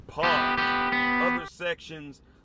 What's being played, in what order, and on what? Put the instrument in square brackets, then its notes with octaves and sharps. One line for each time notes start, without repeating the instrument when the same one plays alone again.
[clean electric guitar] B3 G4
B3 G4
B3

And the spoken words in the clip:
pods, other sections